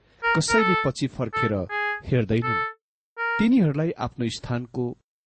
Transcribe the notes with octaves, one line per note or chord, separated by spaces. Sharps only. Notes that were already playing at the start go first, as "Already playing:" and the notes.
A#4
A#4
A4
A4
G#4
A4
A#4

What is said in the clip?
कसैले पछि फर्केर हेर्दैनन् तिनीहरूलाई आफ्नो स्थानको